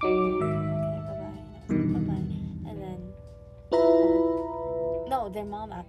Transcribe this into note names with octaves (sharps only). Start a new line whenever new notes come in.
F#3 D#4 D6
G#2 D#3 E5
E2 G2 B2 D#3
E4 F4 B4 E5 A#5 B5